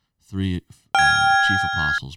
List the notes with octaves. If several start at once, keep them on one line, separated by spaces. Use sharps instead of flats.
G5 F6 G#6